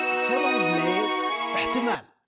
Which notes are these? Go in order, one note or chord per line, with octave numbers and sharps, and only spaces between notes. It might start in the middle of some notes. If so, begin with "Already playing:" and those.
Already playing: B3 D#4 F#4 E6
D#6
C#6
A#3 E4 G#4